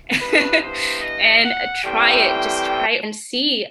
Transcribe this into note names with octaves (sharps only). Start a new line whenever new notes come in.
G2 E3 B3 B4
C5
D#5
F#5
A2 E3 G3 C4 G5